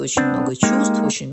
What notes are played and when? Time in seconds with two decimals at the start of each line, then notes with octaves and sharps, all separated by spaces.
0.17 B3 C4 D4
0.63 G#3 A#3 D#4 G4